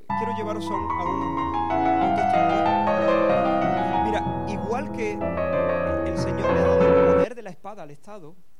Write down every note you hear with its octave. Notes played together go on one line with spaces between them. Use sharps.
G2 A5 B5
E3
B5
E2 A#5 C6
B5 C#6
C#3 E3 A#5 C6
A#5 C6
E2 A#5 C6
G#5 A#5
C#3 E3 E5 F#5
E5 F#5
G2 F5 G5
E5 F#5
E3 D#5 F5
F5 G5
G#2 G5 A5
C#5 D#5
E3 D#5
C5 D5
C2 D#5 F5
F5 G5
A#2 F#3 E5 F#5
F#5 G#5
E2 G#5 A#5
B2 F#3
G#2
E3
F2 D5 E5
C#5 D#5
D3 F3 C5 D5
C#5 D#5
E2
B2 F#3
C5
F2 B4 C#5
B4 C#5
C#3 F#3 A4 B4
A4